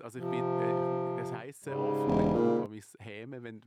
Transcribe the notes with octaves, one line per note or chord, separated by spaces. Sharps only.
C3 F3
G#2 C#3 G3
E1
A#2